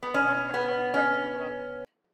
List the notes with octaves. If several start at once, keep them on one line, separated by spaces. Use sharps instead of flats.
B3
B2 C#4
B3
C#4